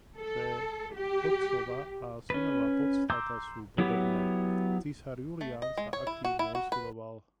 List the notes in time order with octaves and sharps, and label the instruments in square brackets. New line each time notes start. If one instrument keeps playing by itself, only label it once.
[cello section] A4
G4
[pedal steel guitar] C#4 B4
A#5 C6 D6 E6 G6
F#3 B3 E4 G4
[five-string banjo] A3
D#5
G#3
C#5
E4
F#4
E4
F#4
B4